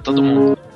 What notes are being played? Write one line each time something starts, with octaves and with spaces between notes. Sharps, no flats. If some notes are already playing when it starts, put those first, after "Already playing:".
C#3
G#3